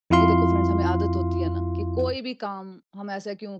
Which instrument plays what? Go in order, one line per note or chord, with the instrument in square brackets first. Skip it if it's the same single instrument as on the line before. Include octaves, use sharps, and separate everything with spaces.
[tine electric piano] F2 E4 F4 F5 C6